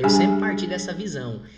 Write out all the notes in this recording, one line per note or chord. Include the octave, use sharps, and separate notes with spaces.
G3 D4 G4 G#4 G#5